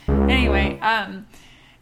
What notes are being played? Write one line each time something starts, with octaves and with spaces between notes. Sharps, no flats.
C#2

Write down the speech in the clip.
Anyway, um,